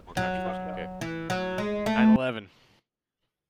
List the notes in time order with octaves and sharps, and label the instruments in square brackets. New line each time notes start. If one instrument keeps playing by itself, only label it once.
[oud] F#3
E3
F#3
G#3
A3